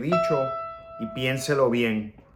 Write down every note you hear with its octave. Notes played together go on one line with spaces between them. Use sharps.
E5 E6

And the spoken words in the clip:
dicho y piénselo bien.